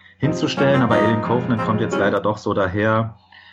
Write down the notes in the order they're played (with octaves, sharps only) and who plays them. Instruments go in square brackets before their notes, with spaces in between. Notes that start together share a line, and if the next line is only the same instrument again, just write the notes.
[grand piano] C3 F3 C4 D#4
[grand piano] G2 F3 A#3 [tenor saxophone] C#4
[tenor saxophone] C4
[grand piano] G2 F3 A#3 [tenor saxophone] D#4
[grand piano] F2 C#3 F3 G#3
[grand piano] F2 C#3 F3 G#3 [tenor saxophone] C4
[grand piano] C3 D#3 G3 [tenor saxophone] C#4